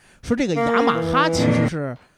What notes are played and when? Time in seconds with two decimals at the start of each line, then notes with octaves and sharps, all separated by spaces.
0.56 A#3
0.94 E3
1.36 F2 A#2 D4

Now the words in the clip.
说，这个雅马哈其实是